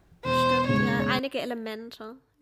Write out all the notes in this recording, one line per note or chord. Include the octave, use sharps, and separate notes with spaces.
E1 C5
D#2 C#3 G#3 C#5